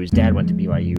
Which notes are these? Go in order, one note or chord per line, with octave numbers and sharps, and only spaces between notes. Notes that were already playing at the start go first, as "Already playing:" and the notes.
F2 C#3 G#3 B3
F#3 A#3
F3 G#3
F#2 C#3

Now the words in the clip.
His dad went to BYU.